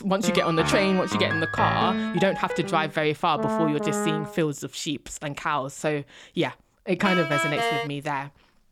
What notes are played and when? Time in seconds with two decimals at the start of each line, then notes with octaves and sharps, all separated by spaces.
0.23 F3
0.37 D6
0.59 D2
0.72 D#4
1.11 G#2
1.31 G#6
1.57 A1
1.81 A3
2.17 G#5
2.50 B4
2.64 G3
3.36 A3
3.79 G#3
7.05 E4
7.31 E4
7.57 A#3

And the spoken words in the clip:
Once you get on the train, once you get in the car, you don't have to drive very far before you're just seeing fields of sheep and cows. So, yeah, it kind of resonates with me there.